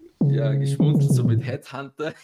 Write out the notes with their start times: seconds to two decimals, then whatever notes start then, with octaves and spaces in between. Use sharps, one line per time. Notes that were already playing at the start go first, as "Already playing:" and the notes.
0.21 C#3
0.80 D3
0.95 C#3
1.10 B2
1.25 A2